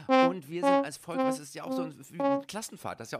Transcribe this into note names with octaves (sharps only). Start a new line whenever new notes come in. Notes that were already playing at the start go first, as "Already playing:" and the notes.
C4
C#4
C4
C4
C#4